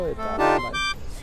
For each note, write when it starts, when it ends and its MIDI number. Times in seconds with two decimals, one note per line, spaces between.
0.18 0.36 57
0.18 0.36 69
0.38 0.57 50
0.38 0.57 62
0.38 0.57 63
0.38 0.57 65
0.38 0.57 67
0.38 0.57 81
0.57 0.68 84
0.74 0.92 86
0.74 0.92 91